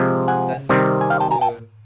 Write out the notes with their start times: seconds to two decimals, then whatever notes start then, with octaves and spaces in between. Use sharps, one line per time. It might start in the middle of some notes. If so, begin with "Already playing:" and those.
Already playing: C3 F3 G#3
0.28 F#5 G#5
0.69 C3 D#3 G3 C4
1.01 G#5
1.10 F5 G5
1.20 G5 A5
1.31 G#5 A#5
1.41 G5 A5